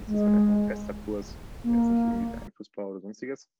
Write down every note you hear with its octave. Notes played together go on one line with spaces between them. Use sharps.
G#3
A#3